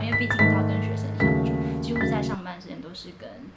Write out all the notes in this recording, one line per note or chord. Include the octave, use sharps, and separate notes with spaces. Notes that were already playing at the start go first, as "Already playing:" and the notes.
Already playing: G#2 D#3 A3
B6
A6
G#2 D#3 A3 B6
D#2 C#3 F#3 A3 B6
B6
D#2 C#3 F#3 A3 A6